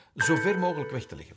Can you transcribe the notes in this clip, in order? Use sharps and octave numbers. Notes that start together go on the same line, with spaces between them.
A4 B4 A5 G6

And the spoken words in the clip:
zo ver mogelijk weg te leggen?